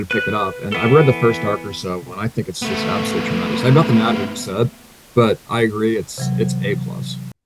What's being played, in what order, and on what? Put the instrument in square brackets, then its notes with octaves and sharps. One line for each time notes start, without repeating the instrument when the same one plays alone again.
[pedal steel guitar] B4 F#6
E3 B3 A4
[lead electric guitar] A3 B3
[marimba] C3 E3 F#3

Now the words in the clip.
to pick it up. And I've read the first arc or so, and I think it's just absolutely tremendous. I have nothing to add what you said, but I agree it's it's A plus.